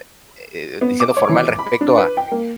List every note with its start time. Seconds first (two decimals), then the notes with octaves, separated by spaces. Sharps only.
0.81 B3
1.00 D6
1.17 C#5
1.29 E3
1.59 B5
1.81 D4
1.97 B4
2.17 G5
2.32 A#3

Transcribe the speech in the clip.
eh, diciendo formal respecto a,